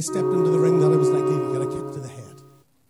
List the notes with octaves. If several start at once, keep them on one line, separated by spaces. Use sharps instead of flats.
C#3 D#4 F#4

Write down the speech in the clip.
stepped into the ring that I was likely to get a kick to the head.